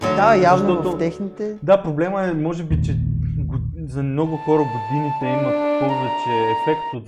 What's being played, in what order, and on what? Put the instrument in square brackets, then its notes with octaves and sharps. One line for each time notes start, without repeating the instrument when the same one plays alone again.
[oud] D2 D3 F#3
[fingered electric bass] E1 A#1 D#2
[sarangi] A5
D4
A#5